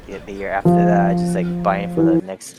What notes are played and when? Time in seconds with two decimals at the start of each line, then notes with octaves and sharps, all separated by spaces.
0.65 F3
1.97 E3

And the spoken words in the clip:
the year after that. Just like buying for the next